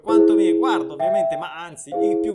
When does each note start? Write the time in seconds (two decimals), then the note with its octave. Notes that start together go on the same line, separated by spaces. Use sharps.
0.08 E4 G#4 C5
1.00 E5 G5
1.92 E4 G#4 C5 F5